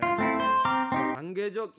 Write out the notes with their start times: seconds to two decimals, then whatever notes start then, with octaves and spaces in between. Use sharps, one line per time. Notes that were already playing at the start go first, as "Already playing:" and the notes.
0.02 F4
0.18 A3 C4 E4
0.40 C5
0.65 C4 A#5 D6 F6
0.92 C4 D#4 G4